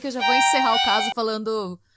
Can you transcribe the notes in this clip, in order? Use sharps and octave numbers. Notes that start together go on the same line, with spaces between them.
G5 A#5
F#5 G5